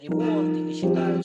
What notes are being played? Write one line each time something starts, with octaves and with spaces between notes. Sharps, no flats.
F3 D#4 A#4
F3 C4 G4